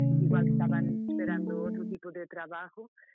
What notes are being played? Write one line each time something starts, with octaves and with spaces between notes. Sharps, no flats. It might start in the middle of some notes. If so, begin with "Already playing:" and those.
Already playing: C3 D#3 A3 C#4
D#3
A3
C3
C#4
A3
D#4
F#3
A4
A3